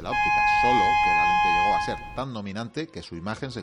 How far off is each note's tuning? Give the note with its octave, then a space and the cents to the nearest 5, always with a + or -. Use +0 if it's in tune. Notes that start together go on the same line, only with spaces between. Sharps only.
G#5 +10 C6 +0